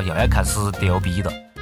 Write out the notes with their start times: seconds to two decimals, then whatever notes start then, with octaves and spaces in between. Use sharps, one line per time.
0.19 C2 G2
0.43 A3
0.79 F#1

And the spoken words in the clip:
又要开始丢币了。